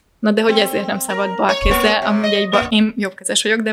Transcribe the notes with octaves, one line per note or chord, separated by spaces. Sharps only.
C4
A#4
C#5
A#3
C3
D#5
A#3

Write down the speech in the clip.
Na de hogy ezért nem szabad balkézzel, ami ugye egy ba, én jobbkezes vagyok, de